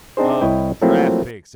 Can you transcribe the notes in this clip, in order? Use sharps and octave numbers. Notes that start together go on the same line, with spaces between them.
C4 D4 D#4 G#4 C5
C2 E4 C#5 D#5 G5
F3 F#3 A3 A#3 C4 E4